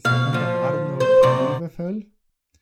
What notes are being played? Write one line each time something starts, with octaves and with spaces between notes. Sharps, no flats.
B2 F5
A#2 F3
C5
F#2 C3 D5